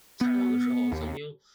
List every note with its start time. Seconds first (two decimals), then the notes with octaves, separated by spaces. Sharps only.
0.21 B3
0.92 D#2